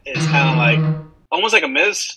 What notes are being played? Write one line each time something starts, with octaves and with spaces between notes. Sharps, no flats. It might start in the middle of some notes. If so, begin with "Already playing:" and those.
D#3 E3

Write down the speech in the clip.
is kind of like almost like a Miz.